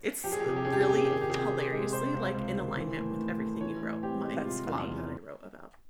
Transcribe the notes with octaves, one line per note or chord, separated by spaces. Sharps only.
F3 G4
G#4
G4
C3 G#4
G4
C#4 G#4
G4
G#4
A#3 G4
G#4
G4
D#3 G#4
G4
C3 G#4
G4
C4
G#3
C3 C5
C#2
C#2
D#3
E3
A2
A2
A3
E3 C#5
A2
C4 G4
G#3
C3 F4
E2
E2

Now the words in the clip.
It's really hilariously like in alignment with everything you wrote. My That's blog funny. that I wrote about